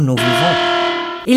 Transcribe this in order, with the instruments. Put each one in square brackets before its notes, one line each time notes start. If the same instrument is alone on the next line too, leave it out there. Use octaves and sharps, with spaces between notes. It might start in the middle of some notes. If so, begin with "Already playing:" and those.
[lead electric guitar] F4 E5